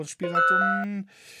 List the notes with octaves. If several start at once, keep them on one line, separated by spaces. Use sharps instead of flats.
C5
E6 F#6
F5